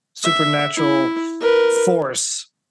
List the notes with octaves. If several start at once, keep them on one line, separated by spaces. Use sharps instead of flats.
E5
E4
A#4 B4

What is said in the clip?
supernatural force